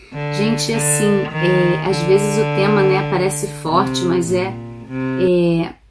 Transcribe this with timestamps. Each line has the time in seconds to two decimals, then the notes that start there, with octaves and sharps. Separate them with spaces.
0.13 D3
0.72 D3
1.32 D#3
1.91 D3
3.69 C3
4.27 A#2
4.87 C3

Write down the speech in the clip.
Gente, assim, é, às vezes o tema né, parece forte, mas é, é,